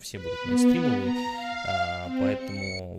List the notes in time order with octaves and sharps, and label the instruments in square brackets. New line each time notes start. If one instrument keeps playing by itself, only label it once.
[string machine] B4
B3
A#5
F5
C4
C#7